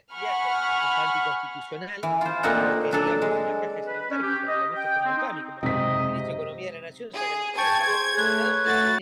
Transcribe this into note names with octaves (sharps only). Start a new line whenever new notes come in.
F#5 G#5 B5 C#6 F6
E3
F4 C5
A#2 A3 C4 D4 D#4 F#5
F#3 D4 A4
G#3
B4
C#4
G4
D#5
G5
C4
D#4
F#1 G#2 C3 C4 D#4 G4 D#5 B6
G#4
G5 A5 C#6 G#6
G#4 C5
A3 B4 C#5
A3 F#4 A6